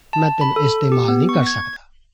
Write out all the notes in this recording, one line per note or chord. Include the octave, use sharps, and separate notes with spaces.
A5
B5
A4
G4
B3
C#6
G#6